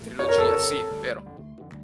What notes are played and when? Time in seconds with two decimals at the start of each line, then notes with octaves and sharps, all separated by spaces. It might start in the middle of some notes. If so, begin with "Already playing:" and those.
0.19 C#5
0.29 A#4
0.38 A4